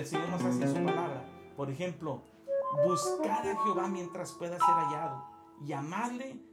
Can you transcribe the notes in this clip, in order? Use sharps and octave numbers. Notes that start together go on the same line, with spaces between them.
G4
F2
B2
C#3
F3
G4
C#5
C6
D5
D6
F#4
D#4
A5
G4
C#6
F4
G#5 A#5 B5 E6